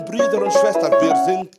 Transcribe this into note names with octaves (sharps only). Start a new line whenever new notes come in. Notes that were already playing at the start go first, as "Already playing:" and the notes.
Already playing: E4
C#4 C#5
B4
G#4
C#5
E4 B4
C#5
C#4
F#5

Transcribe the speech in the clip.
Brüder und Schwestern, wir sind